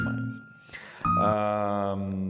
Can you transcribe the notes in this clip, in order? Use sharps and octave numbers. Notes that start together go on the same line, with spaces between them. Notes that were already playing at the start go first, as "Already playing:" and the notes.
Already playing: A#2 A3 C4 F6
G2 F3 A#3 D4 D#6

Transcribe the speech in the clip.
mais. Ah,